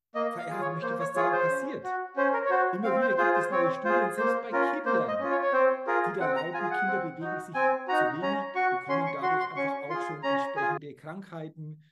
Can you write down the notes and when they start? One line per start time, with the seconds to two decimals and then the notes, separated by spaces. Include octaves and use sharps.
0.15 A#3 D#5
0.38 F5
0.49 F4 G#4
0.61 C#5
0.82 A#3 C5
1.00 C#5
1.16 F4 G#4 C#5
1.32 C5
1.50 C#4
1.84 F#4
2.16 C#4 C5
2.33 A#4
2.45 C#5
2.50 F#4 C5
2.84 C4 F5
3.01 C5
3.17 F4 G#4 C5
3.34 C5
3.51 C4 C#5
3.85 F4 G#4 C5
4.18 A#3 C5
4.52 C#4 F4 A#4
4.86 A#3 C5
5.08 D#5
5.20 C#4 F4
5.30 C#5
5.43 C#5
5.53 C4 C5
5.87 F4 G#4 A#4
6.20 C4 F#5
6.36 A#5
6.54 F4 G#4 G#5
6.70 F#5
6.87 C4
7.21 D#4 F#4
7.54 C4 G#5
7.88 D#4 F#4 A#5
8.22 C#4 A#5
8.55 F#4 C#6
8.88 C#4 C6
9.06 C#6
9.22 F#4 C6
9.40 C6
9.56 C#4 C#6
9.90 F4 G#4 C6
10.23 C#4 A#5
10.57 F4 G#4 G#5